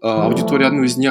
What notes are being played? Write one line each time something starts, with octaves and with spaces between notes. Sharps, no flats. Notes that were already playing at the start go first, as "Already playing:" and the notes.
E3
G3
A3
F3
A3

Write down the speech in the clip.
ә, аудиторияның өзіне